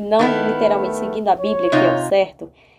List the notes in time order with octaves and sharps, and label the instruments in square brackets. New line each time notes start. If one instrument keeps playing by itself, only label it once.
[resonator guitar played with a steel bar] D#3 B3 E4 [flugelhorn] A4
[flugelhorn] A3
C#5
[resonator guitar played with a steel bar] C3 D#4 F4